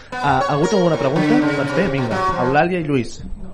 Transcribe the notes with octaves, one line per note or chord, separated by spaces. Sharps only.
B3
C#5
A#4
A2
D3
C#3
C3
B2
F#3
F3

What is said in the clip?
Uh, ha hagut alguna pregunta per fer? Vinga, Eulàlia i Lluís.